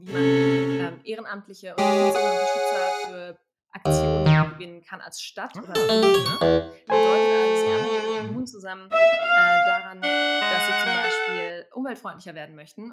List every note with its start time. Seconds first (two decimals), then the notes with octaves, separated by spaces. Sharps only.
0.11 C3 C#4 A4
1.78 G#3 G4 G#4 C#5
2.15 G#4 F#5
3.86 D#2
4.26 D#3
5.75 A4
5.89 A3
6.03 G4
6.14 C#5
6.26 C#6
6.42 E2
6.90 A3 A4 C5 G#5
8.92 E5
9.23 F5
10.03 D4 F#5
10.41 G#3
10.86 A#3
11.04 A4